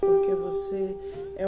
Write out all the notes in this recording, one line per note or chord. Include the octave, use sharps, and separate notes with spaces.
G4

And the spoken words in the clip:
porque você é